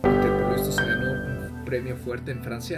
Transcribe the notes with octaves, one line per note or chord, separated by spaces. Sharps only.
G1 B3 G4
G6